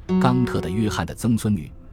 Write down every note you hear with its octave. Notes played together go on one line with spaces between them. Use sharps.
F#3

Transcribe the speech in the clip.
冈特的约翰的曾孙女，